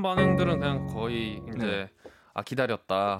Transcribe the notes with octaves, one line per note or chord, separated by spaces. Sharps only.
F#1 C#2 C#5 C#6 A#6 D7